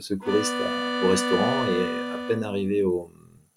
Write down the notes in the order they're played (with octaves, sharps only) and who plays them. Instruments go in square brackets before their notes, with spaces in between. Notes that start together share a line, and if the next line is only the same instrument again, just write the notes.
[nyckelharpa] B3 D5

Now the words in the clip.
secouristes au restaurant. Et à peine arrivé au,